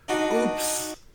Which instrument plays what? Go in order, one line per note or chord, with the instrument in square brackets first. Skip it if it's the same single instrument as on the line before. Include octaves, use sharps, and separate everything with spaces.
[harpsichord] D4 D#4 F#4